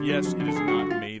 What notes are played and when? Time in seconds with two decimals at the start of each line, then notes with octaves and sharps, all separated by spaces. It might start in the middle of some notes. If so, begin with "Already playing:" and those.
Already playing: D3 G4
0.09 F#3
0.25 F2
0.40 D3
0.48 A4
0.56 D3 G#4
0.68 F#4
0.72 G2
0.79 F#4
0.90 F4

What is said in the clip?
yes, it is not May